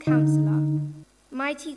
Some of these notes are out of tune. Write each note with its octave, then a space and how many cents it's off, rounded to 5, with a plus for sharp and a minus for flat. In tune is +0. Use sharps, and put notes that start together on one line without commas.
D3 +0 D#4 +0